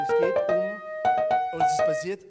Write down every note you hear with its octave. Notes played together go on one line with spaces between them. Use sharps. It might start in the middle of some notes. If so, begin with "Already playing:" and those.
Already playing: G5
A#4
C5
D5
D#5
F#5
D#5
F#5
F#5
D#5